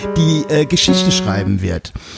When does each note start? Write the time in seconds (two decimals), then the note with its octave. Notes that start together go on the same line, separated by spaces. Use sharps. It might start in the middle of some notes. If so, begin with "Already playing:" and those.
Already playing: G3 G#3
0.88 F#3